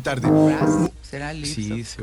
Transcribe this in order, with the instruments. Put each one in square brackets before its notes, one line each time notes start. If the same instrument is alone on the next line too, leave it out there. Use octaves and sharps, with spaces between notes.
[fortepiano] G#1 [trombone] D#3
[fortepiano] G2 D#3